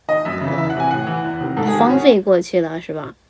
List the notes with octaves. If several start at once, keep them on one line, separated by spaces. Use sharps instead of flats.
D#3 D#5
F#2 E5
C#3 E3
E2 E5
F#5
C3 E3 G#5
A2 F#5
E3
E2
C3 D#3
G#2 A4
G#4
D#3
F#4
C#4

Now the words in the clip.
呃，荒废过去了是吧？